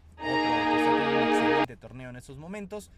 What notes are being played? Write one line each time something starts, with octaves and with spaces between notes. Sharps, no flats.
A#3 D#4 G#4 A#5